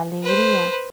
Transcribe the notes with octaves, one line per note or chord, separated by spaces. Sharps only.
B4 C5